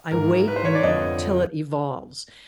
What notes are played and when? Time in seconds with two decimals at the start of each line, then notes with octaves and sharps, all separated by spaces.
0.11 G#2 E3 A#4
0.48 B4
0.56 C5
0.65 C#5
0.75 D5
0.83 F2 D3 D#5